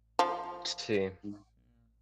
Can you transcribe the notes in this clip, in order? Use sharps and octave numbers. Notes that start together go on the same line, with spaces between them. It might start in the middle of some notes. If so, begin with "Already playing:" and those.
F3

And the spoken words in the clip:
Sí.